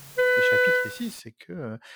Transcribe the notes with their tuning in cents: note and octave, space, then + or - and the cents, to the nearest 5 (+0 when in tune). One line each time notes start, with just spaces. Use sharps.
B4 +20